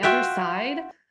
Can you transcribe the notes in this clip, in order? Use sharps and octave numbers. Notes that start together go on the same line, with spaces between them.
F4 F#4 E5 G5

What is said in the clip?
other side